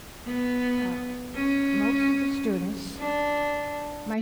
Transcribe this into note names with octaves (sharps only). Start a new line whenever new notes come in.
B3
C#4
D4